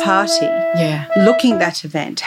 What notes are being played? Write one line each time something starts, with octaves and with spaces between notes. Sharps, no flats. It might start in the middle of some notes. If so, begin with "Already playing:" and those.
Already playing: E4
E5
E5
E4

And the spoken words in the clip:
party Yeah. looking at that event?